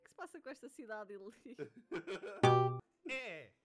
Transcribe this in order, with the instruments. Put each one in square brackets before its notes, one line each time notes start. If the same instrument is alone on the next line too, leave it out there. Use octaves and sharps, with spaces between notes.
[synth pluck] B2 D6 [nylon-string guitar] G4